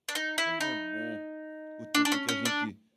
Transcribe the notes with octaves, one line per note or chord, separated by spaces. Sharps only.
D4
D#4
E4
D#4
D4
D4
C#4
C#4
D4